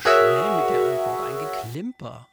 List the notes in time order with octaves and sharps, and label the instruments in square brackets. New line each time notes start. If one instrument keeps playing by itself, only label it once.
[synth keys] F#4 G#4 A#4 C#5 E5